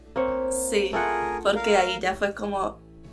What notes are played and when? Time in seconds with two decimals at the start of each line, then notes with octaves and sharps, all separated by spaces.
0.16 A#3 C4 C#5
0.93 A3 F4 G#4 A#4 F#5
1.55 A#4 F5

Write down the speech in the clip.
Sí, porque ahí ya fue como